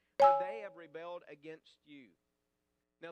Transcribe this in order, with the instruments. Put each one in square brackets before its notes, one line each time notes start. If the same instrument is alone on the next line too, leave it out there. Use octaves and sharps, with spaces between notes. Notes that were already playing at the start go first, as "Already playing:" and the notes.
[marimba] C#5 G#5 E6